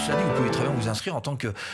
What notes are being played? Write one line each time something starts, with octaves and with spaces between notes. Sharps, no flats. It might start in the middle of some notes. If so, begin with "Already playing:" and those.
Already playing: D2
A3 B4 D5
C3
A4 C5
E3
D2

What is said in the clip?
Cela dit, vous pouvez très bien vous inscrire en tant que,